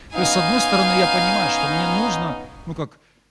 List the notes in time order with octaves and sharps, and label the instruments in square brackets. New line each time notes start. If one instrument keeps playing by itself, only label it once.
[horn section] B3 C#4 D#4 [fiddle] F5 G#5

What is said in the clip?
То есть, с одной стороны, я понимаю, что мне нужно, ну как,